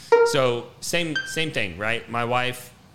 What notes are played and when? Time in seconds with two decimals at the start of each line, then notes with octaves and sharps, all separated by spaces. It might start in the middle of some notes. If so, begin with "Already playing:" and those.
0.12 A#4
1.16 G6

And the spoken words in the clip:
So, same same thing, right? My wife,